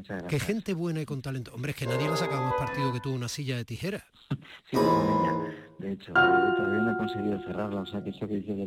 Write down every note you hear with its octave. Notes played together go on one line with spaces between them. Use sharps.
C2 C5 C#5 F5
G#4 C#5
B3 D4
B4
E3 C4 A5
D#2 G#2 E3 B5
F4 F#4 F#5 F6